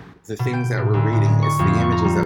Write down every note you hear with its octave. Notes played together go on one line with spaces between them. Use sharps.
B2
G5
A2
D2
A2
G#3
C#6
F2
C#6
A#5
G3